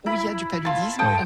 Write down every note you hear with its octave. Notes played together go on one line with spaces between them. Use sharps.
E4 B5
F4 A5 B5
A4 G5 A5 D#6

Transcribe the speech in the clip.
où il y a du paludisme, Oui. on